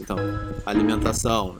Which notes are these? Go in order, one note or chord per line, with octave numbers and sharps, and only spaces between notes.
G#2 B4 E6 G#6
A#3 D#4 E4 G#4 A4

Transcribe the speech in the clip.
Então, alimentação.